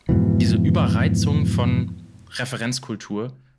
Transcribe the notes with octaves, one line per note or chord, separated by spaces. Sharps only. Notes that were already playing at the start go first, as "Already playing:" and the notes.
F2 G#2 B2 E3